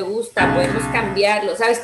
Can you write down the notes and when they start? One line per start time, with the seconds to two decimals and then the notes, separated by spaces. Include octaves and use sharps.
0.37 B1 C#3 G#4 F#6 G#6 A6